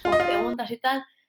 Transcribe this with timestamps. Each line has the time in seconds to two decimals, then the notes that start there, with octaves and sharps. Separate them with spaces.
0.05 F4
0.12 D#5
0.20 F4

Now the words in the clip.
con preguntas y tal,